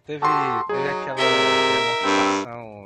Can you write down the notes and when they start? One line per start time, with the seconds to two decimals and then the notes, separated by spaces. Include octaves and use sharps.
0.22 F#4 G4 A4 A5 C6
0.69 F#3 D#4 G#4
1.17 C3 A#4 E5
2.03 G2 C4 G5 E6